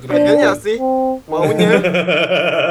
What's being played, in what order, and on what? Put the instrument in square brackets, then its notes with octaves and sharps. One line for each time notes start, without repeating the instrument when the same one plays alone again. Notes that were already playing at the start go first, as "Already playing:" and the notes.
[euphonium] D4
C4
D#3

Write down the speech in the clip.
negeri pengennya gitu. sih, maunya.